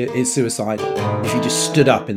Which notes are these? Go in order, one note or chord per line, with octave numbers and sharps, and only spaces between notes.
A#3
D3 G4
D2 G#2 B2
D3 E3 D#4